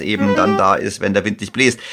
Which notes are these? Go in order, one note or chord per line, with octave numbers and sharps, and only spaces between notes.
C#4
B4
D#4
G4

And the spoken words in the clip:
eben dann da ist, wenn der Wind nicht bläst.